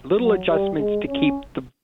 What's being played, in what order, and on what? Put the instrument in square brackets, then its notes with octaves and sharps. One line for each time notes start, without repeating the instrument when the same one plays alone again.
[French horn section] F#3
G3
G#3
C#4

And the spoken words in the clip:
Little adjustments to keep the